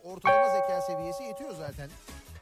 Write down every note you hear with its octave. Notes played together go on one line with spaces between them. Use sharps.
C#5 G5 C#6